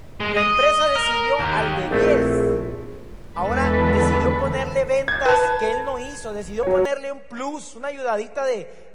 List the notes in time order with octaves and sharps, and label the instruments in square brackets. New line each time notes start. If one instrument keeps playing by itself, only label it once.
[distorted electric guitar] G#3
D#5
A#4
D#2
[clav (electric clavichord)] A#1 A3 C4 E4 A4 B4
[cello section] E2 D3 E3 G#3 A4 B4
[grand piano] G#6
[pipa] B4 A5
[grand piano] F#3 C#5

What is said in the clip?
La empresa decidió al de 10. Ahora decidió ponerle ventas que él no hizo, decidió ponerle un plus, una ayudadita de,